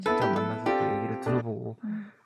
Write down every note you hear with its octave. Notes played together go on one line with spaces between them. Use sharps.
B3 E4 A4 B4
G4
A4
C4 F4 G4 A4 D5
B2 A3 D4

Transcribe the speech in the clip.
직접 만나서 또 얘기를 들어보고 음.